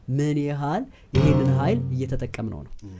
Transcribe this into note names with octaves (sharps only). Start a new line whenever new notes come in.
F#2 C3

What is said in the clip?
ምን ያህል ይሄንን ኃይል እየተጠቀምነው ነው?